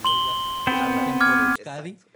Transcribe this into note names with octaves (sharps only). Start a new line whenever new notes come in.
C6 F#7 G7
B3 C4 G5
D6 F6 G#6